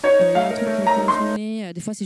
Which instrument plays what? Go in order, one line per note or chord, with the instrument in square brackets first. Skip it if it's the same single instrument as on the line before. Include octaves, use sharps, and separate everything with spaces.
[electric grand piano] D#4 [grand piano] C#5
[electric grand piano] C#5
[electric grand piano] A3 [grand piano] F5
[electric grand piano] A#4
A3
[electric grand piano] C#5 [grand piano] A#5
[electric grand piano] D#4
[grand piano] C6
[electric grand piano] D#4